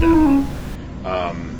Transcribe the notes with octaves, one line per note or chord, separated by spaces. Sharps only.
E4
D#4
C#4